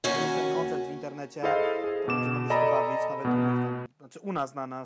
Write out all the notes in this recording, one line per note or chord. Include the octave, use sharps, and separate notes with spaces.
D#2 A#3 C#4 F#4 G#5
E4 G#4 A4 C5 D#5 F5
G#4
B2 D6 E7
A4 D5 D#5 G#5 A#5 B5
B2 B3